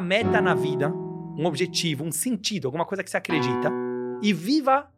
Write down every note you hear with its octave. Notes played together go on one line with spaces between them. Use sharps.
E3 F#3 G#3 C#4 F#4
B2